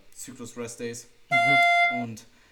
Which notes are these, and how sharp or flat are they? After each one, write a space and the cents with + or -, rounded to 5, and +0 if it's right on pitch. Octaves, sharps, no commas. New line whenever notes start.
F5 -10